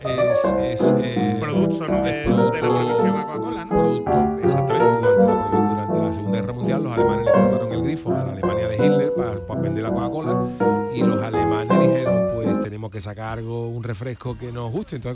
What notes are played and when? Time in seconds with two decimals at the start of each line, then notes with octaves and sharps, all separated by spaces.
0.05 D#5
0.18 D5
0.30 C#5
0.44 C2 C5
0.79 C3 D#3 G#3 B3
1.16 G#2
1.52 E3 G3
1.88 C2
2.25 A#2 G3 C4
2.38 A#4
2.62 B2 A4
2.70 G#4
2.76 A4
2.89 A#4
2.98 G3 A#3 A4
3.34 A2 A4
3.70 E3 G#3 B3 G#4
4.06 D2 G4
4.43 C#3 F3 G4
4.70 A4
4.80 A#2 A#4
5.03 B4
5.16 G3 A#3
5.28 A4
5.52 G#2 A4
5.88 E3 A3
6.25 G2
6.61 E3 G#3
6.97 C#2 A#4
7.27 C#5
7.33 B2 G3 A#3 C5
7.71 E2
8.07 C3 F3
8.43 F2 C5
8.79 D3 G3 C4 B4
9.16 F2
9.52 C3 E3
9.87 C2
10.24 B2 F#3
10.60 G#2 A#4
10.97 D#3 G3 C4
11.33 E2 G#4
11.69 C3 E3 G3 C5
12.06 F#2 D5
12.43 D#3 G#3 C4